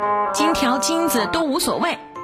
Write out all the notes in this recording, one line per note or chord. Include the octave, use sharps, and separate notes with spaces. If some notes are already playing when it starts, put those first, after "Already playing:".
Already playing: G#3
G3
G#3
G3
F3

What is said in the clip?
金条、金子都无所谓，